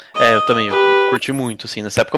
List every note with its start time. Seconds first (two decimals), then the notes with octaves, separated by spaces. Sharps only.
0.15 D#5
0.68 G4 B4